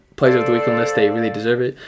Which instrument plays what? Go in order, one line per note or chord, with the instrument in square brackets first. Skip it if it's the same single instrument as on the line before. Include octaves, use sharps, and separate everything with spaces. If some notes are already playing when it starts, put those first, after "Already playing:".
[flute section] A4 C5 D5 F5